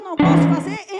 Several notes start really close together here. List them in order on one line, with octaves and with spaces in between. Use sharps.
D4 F3 E3 C#4